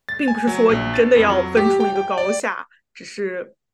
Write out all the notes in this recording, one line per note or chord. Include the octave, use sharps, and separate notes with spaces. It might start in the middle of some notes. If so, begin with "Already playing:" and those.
A6
G#5
F#3
A#1
A6
F2
F#3
G4
G5
G5
D5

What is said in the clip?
并不是说真的要分出一个高下，只是。